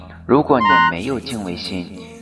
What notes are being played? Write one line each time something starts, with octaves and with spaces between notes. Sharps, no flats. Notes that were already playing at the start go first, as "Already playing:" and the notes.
A#5 C6 F#6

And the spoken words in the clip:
如果你没有敬畏心，